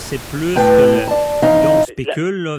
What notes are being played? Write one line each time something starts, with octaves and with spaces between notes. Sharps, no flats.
A2 B4 G5 A5
D5 A5
F2 E3 D#4 D#5 F5